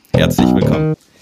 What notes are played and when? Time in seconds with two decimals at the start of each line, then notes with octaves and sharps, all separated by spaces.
0.14 E1
0.38 B1
0.61 D1
0.73 D#3